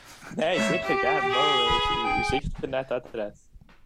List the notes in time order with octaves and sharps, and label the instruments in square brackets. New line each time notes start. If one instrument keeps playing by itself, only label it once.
[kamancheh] C#5 E5
G4
[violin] G#4
[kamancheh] B4
G#4 G5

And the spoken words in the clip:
Nein, sicher gerne. Mal, äh, schick dir nicht Adresse.